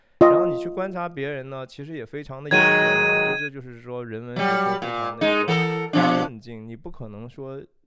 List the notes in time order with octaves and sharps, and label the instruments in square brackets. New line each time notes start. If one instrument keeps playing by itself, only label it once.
[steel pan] F4 D#5
[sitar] D#3 F#3 G#3 [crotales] G#6 D#7
[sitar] F#3 G3
A#2
G#3 D#4
E3 A4 A#4
B2 F3 D4